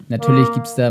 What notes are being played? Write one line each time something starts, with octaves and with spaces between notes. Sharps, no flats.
A#3